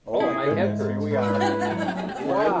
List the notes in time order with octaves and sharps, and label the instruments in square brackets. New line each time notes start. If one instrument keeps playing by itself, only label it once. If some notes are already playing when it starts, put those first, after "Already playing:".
[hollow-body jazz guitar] E4 [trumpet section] G#4
[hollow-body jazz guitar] G#2
G#2
[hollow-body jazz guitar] G#2 [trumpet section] B4
[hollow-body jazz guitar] E4
F#3